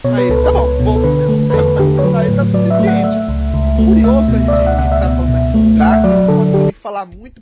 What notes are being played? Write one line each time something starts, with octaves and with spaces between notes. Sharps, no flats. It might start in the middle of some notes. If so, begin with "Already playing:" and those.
B2 C#5
B4
C#2 A4
B4
C#2
B2
A4
D3 B4
A3
B4
E2 A4
D3 G4
C#5
F#3 B4
A2
F#3 D5
E5
A3
F#5
A3 E5
C#2
C#2
A3
C#2 E5
B2
D5
C#2 E5
F#5
C#2 F#5
E5
B2
B2
A3
A3 F#5
E5
F#3 D5
D3 A4
D3 G4